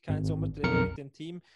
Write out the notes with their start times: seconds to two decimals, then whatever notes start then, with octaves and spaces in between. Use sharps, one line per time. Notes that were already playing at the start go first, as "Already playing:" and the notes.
0.09 G#1
0.63 B1 F2 A#4 C#7